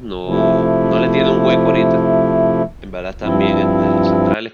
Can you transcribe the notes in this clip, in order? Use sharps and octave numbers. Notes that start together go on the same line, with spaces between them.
C3 F3 A3 E4
G2 F3 C4 E4